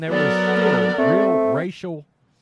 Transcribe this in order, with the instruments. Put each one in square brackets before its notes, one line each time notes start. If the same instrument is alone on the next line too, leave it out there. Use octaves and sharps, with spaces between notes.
[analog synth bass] F#3 [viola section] B3 A4 A#4 [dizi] D5
[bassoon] A3 [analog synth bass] C4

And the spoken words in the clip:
there was still real racial